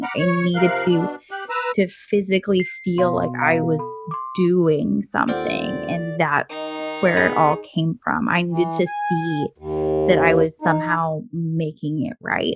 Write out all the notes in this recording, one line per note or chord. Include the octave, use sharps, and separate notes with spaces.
F#5 A#5 B5 D6 F6
C#5 C#6
C3 F3 A#4 F5 F#6
B2 D4
G4 F#6
B4 A#5 E6
C7
B2 F5 C6
F5 A#5
A4 B5
C6 D6
D#2 C4 F4 A4 D5 F#5
D#3 D#4
B3 G#4
E3
G#5
D#2
D#4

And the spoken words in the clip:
Like I needed to to physically feel like I was doing something. And that's where it all came from. I needed to see that I was somehow making it right.